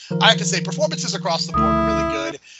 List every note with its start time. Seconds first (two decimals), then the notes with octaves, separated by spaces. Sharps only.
0.11 D#3 F3 A#4
1.54 C#2 D3 A3 E4 D#6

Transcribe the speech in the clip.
I have to say, performances across the board were really good.